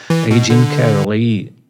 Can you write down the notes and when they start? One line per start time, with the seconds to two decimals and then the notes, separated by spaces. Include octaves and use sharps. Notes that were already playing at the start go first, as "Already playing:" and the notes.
0.10 E3
0.31 B2
0.50 D3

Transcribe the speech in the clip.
a Eugene Carroll aí